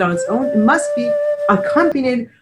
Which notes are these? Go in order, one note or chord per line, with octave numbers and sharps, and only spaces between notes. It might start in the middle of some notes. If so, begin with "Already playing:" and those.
C5
D5
D5
D5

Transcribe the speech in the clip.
on its own. It must be accompanied